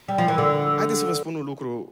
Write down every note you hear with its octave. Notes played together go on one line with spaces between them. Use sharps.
G3
F3
E3
D3